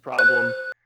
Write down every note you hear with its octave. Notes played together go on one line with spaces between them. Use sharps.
C5 F#6